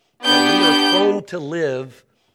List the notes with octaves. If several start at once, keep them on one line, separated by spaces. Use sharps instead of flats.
B3 D4 G4 G6
G6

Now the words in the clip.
that we are prone to live